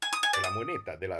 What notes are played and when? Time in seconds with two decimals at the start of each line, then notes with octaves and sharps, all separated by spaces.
0.02 G#5
0.13 D#6
0.23 G#5
0.33 D5
0.44 D#6